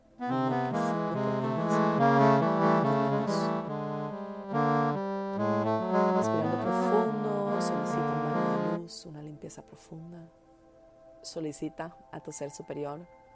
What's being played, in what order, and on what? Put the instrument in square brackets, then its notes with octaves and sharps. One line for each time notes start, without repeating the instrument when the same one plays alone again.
[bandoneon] B3
C3 C4
B3
E3 G#3 A#3
C3 G#3
A3
E3 G#3
A3
C#3 A#3
A3
E3 G3 A3
A3
C#3 A3
G#3
A3
E3 G3 G#3
A3
D3 G#3
G3
D3 A#3
G3
A2 G#3
A3
F#3
G#3
G#3
A2 A3
B3
A3
F#3 A#3
B3
A#3
D3
F3 G#3
D3
F3 G#3